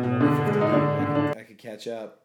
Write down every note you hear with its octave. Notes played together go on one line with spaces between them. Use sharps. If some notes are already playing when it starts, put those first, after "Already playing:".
Already playing: B2
D3 D4
G#3
D#4
D3 D4
D3
D4